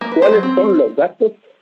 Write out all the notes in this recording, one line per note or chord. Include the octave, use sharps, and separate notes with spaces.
A#3
B4
C5
F#3
C4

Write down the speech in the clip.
cuáles son los gastos